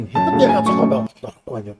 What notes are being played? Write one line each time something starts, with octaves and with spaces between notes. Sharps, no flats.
F#2 A5
C#3 F#3 A3
A2 G#5
F#3 A3 C#4 C#6
A2